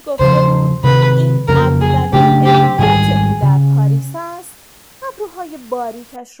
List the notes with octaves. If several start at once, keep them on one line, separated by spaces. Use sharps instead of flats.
E2 C#3 F3 C5
C3 D#3 F#3 B4
F2 C#3 F#3 A#3 A#4
G#4
C#3 F#3 A3 D4 G4
G4
G#2 D#3 G3 G#4
C#3